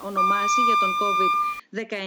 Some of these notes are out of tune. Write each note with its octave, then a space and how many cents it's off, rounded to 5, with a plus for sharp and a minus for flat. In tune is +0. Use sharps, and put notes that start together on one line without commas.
D6 +30